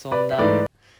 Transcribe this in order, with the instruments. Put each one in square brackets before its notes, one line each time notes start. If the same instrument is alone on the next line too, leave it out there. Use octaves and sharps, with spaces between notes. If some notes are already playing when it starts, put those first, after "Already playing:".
[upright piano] B4 D5
E5
[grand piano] G#2 E3 A3 [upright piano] B4 D5